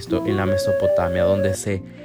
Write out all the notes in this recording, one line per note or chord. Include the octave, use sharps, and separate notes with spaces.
E4
F#4
C#5
C#5
D5
C#5
D5
C#5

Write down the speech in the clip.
en la Mesopotamia, donde se